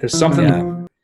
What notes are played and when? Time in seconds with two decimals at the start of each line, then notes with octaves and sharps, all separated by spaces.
0.13 E3
0.22 D#3
0.31 C#3
0.40 B2
0.49 F3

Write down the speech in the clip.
There's something Yeah.